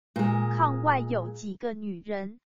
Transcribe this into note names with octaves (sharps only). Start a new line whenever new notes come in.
A#2 G#3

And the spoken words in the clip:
炕外有几个女人。